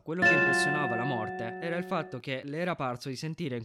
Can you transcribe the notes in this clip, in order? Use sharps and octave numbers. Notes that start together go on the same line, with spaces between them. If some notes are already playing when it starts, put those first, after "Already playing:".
F#3 G#3 F4 A6 E7